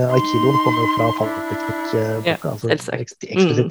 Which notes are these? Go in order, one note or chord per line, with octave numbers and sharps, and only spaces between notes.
D#4 C6
D4 E4